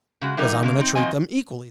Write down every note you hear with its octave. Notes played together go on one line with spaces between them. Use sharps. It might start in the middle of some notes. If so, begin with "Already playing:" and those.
C#3 G#3 F#4
E3 F#3 G3 D#4 A#4
C#3 G#3 A#3
C4 D#4
D#3 F3 F#3 C4 D#5 G#5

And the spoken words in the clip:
because I'm going to treat them equally.